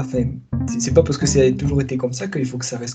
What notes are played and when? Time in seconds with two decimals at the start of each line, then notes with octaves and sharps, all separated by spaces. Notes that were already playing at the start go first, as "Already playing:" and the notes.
Already playing: C4
0.16 D2 C3
0.53 F2 C3 A#3
0.60 C4
0.69 A#3
0.90 F2 C3
1.21 F3
1.27 D#2 D3 G3
1.65 D2 D3